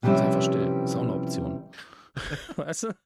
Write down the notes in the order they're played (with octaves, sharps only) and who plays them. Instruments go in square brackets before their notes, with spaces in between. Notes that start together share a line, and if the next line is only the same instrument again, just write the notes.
[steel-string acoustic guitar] C3 E3 F3 G3 C#4 E4